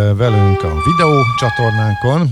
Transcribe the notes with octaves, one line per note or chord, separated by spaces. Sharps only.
G4
D6
G#5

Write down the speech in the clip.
velünk a videó csatornánkon.